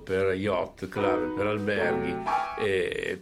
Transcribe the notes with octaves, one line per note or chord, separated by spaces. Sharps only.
D#4 F#4 B4
C3 F#3 A3
E5 G5 G#5 C#6 D6 F6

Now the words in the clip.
per yacht, club, per alberghi, eh,